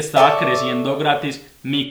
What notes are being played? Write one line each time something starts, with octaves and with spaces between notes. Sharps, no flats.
A4 C#5 D5 E5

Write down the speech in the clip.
estaba creciendo gratis mi